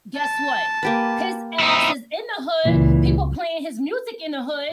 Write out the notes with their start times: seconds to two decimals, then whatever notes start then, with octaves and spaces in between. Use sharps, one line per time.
0.17 A5
0.83 A#3 G4 B4
1.59 C4 D#4 E4 E5 D#6
2.65 C#2 A#2 E3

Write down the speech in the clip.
Guess what? His ass is in the hood. People playing his music in the hood.